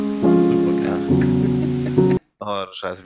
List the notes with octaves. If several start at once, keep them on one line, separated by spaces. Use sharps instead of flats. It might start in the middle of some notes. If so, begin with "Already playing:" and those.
Already playing: G#3 C#4
F3 G#3 C#4 F4
E2 C#3 F#3
C#3 F#3